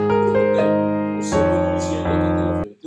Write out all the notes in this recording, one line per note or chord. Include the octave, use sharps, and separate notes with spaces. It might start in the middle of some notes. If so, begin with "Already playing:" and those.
Already playing: G#2 D#3 G#4
A#4
C5
G#2 D#3 D#5
F2 D#3 C#5
F2 D#3